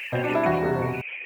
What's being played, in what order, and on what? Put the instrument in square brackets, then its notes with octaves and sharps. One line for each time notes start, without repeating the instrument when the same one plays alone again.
[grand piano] B2 C4
D4
G3
E4
E2 F#4
C3 G3
B2